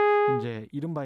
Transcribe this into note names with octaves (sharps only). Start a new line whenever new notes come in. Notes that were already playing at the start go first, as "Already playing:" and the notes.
Already playing: G#4